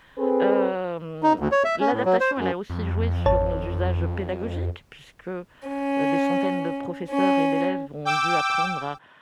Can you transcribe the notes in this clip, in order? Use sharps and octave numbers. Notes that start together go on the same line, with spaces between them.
C4 G#4 A4 B4
D#4
D2
C#5
E5
C#4
A2
F#3
C5
F#2
F2
G#1 C#5 A5
C#4
C#4
G5 D6 E6